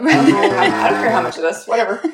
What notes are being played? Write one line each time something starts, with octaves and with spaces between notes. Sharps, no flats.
C3
G3
A#2
G#2
G2
A#2